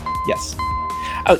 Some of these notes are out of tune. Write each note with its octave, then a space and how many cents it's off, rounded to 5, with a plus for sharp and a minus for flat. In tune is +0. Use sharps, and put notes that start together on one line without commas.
C6 -20
C6 -25